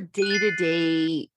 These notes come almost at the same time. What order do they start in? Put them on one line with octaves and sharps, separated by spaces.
D#7 F#6 F#7 A6 C7